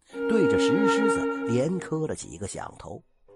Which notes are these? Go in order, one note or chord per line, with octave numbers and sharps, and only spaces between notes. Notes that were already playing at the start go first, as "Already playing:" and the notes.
C#4 A#4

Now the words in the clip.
对着石狮子连磕了几个响头，